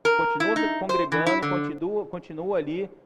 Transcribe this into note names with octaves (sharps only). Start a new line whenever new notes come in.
A#4
E4
D#4
C5
E3
E4
D3